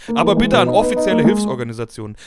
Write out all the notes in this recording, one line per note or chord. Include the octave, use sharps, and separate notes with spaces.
A#3
E3
G#3
B2
D#4
B3
D#4
A#3
G#3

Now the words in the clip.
Aber bitte an offizielle Hilfsorganisationen.